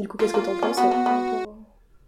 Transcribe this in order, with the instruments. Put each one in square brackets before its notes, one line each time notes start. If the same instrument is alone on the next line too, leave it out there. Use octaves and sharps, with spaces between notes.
[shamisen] A#3 [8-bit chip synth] F4
[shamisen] A#3
C#4
[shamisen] B3 [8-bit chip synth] F#4
[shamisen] B3
B3